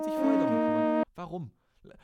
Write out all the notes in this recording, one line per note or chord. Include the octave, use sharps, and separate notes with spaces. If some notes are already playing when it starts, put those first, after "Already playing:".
Already playing: D#4
C#4
A#3